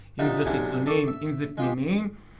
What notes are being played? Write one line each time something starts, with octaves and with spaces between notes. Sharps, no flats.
C2 F3 D#4 E5 F#5 A5
B1 G#2 C3 D4 G#5
A4 D5 C#6
E5
G#3 F4 G4